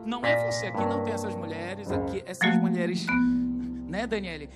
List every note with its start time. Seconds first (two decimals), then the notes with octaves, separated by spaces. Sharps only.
0.23 A#2 F4 D5 A5 A#6 B6
0.75 G2 F#3 A#3
1.86 F#1 C#2
2.41 F3 F#3 A3 A#3 F#4
3.08 B3 B5 F#6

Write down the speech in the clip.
Não é você. Aqui não tem essas mulheres. Aqui, essas mulheres né, Daniele?